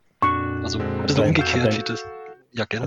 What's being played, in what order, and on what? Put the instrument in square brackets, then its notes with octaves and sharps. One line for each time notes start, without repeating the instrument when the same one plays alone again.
[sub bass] F2 [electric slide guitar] A#2 D4 F#4 [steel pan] C#6
[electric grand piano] D3 G#3 C4
[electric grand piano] F#4 G6 E7 [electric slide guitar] A4 F5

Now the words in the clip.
Also hat dein, umgekehrt dein, wie das. Ja, gerne.